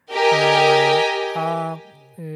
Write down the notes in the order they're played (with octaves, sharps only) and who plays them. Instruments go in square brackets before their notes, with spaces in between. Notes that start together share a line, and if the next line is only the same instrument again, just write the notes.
[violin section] G4 A#4 D#5 G#5